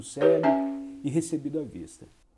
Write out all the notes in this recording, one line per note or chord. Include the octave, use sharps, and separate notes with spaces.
G4 B4 C#5
C#4 E5 G#5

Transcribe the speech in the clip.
cego e recebido a vista.